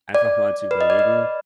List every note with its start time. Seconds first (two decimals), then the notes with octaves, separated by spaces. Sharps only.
0.15 D5
0.71 B4
0.81 D#5
0.90 D5
0.99 B4